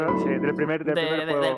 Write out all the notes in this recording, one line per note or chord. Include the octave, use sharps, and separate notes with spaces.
A2 F#3 B3 D#4 B5